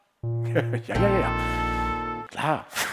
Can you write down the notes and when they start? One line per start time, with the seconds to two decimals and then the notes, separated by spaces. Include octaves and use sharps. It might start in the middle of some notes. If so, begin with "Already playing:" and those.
0.23 A#2
0.95 A#1 A#2 D#3 C4 A4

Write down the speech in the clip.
ja, ja, ja, ja. Klar,